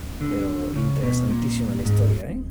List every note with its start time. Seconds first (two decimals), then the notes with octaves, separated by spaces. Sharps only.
0.21 D3
0.76 C#3
1.03 B2
1.30 A#2
1.85 G#2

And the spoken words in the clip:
Pero interesantísima la historia, ¿eh?